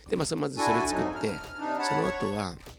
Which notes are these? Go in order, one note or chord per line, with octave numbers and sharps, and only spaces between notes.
D4 E4 F#4 A4 G#5
F2 G#2 F#3 D#4
F6
C3 D4 D#4
C#5 F#5 A5 B5
C#5 C#6